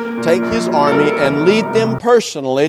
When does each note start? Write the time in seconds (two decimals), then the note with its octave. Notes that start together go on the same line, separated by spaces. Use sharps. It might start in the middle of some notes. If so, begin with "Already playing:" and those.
Already playing: A#3 A#4
0.18 A#2
0.42 A#1
0.66 G3
0.87 A4
0.92 G3 A#4
1.16 E2
1.41 E1
1.66 C3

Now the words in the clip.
take his army and lead them personally